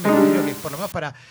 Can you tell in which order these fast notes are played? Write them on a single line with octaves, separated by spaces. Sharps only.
G#3 D#4 D4 G3 D3